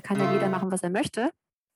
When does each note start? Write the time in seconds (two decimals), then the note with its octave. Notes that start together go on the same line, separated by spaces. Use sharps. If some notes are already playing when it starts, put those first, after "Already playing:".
0.15 C#3
0.19 A3
0.24 F4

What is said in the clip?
kann ja jeder machen, was er möchte.